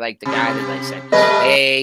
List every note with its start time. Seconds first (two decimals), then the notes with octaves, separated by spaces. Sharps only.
0.25 C3
1.12 G3 A3 B4 D#5